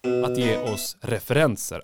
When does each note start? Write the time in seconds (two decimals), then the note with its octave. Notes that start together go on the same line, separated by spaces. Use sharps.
0.04 B2
0.41 B3 D#4
0.66 E5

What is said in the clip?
att ge oss referenser?